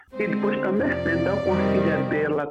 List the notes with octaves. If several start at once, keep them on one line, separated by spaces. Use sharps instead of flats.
D3 G#3 C4 C5
F2 C3 F3 D5
F2 C3 D#3 G3 C4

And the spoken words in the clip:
E depois também sentar com a filha dela